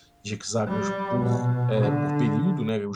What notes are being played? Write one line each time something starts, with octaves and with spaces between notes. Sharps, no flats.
G3
B2
D3